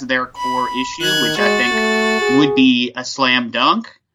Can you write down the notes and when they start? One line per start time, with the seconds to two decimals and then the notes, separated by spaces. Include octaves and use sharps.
0.38 B5
1.01 D#3 F#6 G#6
1.38 G#3 F#4 A6
1.72 A3
2.22 G#4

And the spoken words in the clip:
their core issue, which I think would be a slam dunk.